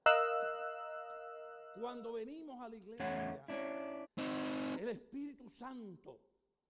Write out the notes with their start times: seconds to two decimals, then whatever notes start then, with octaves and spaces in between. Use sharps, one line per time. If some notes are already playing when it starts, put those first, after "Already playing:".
0.06 A#4 D#5 F5 E6 F#6
3.00 E2 A3 C#4 C#5 F#5
3.48 C#4 D4 E4
4.18 C4 D#4